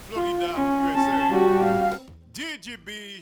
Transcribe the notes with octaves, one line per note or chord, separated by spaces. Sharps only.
F4
C#4
C#4 A5
G3 F#4
F5